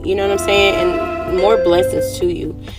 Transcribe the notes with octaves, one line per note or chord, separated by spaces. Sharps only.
F4 E5
C5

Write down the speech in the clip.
You know what I'm saying? And more blessings to you.